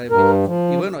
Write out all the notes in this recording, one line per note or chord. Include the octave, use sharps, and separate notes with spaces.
G2 A#4
F3